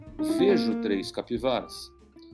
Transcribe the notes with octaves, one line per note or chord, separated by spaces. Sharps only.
D#4
E4
C4
A#3